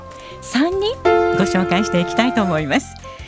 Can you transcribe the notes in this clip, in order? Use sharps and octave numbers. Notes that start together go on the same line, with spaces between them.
F4 A4 F5